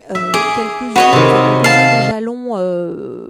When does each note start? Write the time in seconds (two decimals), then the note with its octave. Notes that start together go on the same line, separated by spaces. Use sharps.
0.15 E5
0.34 G#4 D6
0.96 F#4 B4 C#5 D#5
1.13 C3 D#3
1.64 F5 A5